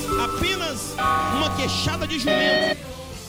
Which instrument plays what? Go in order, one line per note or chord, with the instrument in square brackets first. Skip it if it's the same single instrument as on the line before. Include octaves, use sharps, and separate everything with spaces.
[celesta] G4 E6
[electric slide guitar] F#2 D#5 G5 [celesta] C#6 D#6 F#6
[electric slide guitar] G3 D4 F#4 [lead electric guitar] D#5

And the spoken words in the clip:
apenas uma queixada de jumento